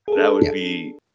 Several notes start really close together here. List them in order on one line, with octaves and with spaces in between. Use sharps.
G#4 A4 D4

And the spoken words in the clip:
That would Yeah. be